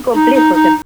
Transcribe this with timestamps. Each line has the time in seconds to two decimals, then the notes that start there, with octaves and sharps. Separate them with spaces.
0.14 D#4
0.34 D#4
0.53 D#4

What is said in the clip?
complejo, o sea,